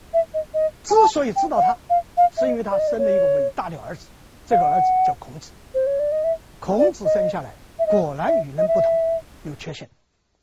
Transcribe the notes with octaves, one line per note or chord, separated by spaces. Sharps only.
E5
D#5
D#5
G#5
A5
G5
F5
F#5
F5
F5
E5
D#5
D5
D#5
D5
C#5
F5
F#5
C5
C#5
D5
D#5
E5
D5
D#5
E5
D#5
E5
D#5
E5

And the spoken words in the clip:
之所以知道他，是因为他生了一个伟大的儿子，这个儿子叫孔子。孔子生下来果然与人不同，有缺陷，